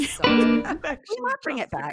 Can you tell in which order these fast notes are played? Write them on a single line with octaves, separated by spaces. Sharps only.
B4 D4 A#3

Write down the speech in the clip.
So we I've might bring it back.